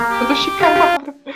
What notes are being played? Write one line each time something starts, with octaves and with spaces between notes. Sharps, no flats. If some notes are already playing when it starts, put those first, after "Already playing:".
Already playing: A#3
G4
F4 G4
G4